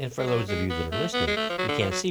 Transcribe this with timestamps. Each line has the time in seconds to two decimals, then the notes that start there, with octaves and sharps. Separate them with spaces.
0.19 G#3
0.27 F#3
0.48 G#3
0.70 B3
0.92 A3
1.14 B3
1.27 G#3
1.36 A3
1.50 F3
1.58 F#3
1.69 D3
1.80 F3
1.91 F#3